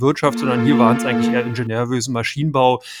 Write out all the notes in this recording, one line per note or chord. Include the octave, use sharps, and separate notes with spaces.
A#3 F4 A4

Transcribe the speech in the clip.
Wirtschaft, sondern hier waren es eigentlich eher Ingenieurwesen, Maschinenbau,